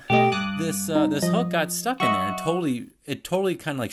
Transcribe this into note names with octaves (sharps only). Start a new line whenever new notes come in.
B2 A3 G4 D#5
G2 D6 D#6 F#6
D#4
F3 D#5
F#3 F#4 D#5 E5 C#6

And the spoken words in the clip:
this uh, this hook got stuck in there and totally it totally kind of like